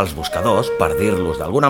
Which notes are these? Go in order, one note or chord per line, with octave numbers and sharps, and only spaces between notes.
F#5
D#5
C#5
A#4
A#4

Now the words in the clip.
els buscadors, per dir-los d'alguna